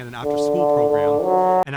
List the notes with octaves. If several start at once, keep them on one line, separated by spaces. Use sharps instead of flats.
D3
D3
D3
F#3